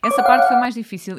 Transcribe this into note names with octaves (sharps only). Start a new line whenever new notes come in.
D6
C#5
F#5
F5
F#5